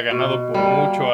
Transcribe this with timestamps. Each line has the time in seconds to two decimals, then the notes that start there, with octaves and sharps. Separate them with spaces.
0.11 B2
0.54 G3 A#3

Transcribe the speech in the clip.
ganado por mucho